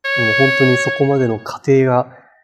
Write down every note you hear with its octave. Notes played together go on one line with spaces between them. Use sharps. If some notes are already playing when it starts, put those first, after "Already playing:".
C#5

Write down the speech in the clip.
もう本当にそこまでの過程が